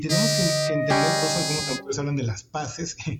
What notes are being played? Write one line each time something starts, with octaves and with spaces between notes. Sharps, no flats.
D3 G4 D#5
G3 C#4 G4 G#4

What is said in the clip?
tenemos que, entender, por eso algunos autores hablan de las paces